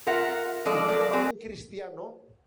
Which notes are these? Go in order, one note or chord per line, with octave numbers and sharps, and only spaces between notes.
F4 A#4 E5 F#5
F3 G#3 A4 D5
F#3 D5
C4 F#4 G#4